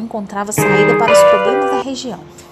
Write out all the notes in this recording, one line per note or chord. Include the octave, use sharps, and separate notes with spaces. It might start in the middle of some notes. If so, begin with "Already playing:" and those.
D#3 G3 G#4 C5
B4 D5 F5 B5
G4